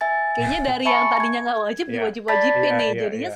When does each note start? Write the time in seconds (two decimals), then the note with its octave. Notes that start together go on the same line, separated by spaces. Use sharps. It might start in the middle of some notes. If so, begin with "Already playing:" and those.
0.01 E5 G#5 A6
0.85 E5 G#5 A5 B5 C#6 C#7
1.20 G#6
2.28 D5 A5 B5 A6 B6